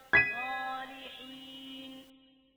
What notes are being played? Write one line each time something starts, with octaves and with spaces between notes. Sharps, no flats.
G#6 B6 D#7